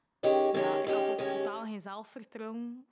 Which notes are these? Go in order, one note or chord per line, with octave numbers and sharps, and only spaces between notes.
D#3 G#3 C#4 G4
D#3 G#3 C#4 G4
D#3 G#3 C#4 G4
D#3 G#3 C#4 G4